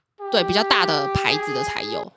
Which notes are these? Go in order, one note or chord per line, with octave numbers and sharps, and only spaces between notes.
G4
G#4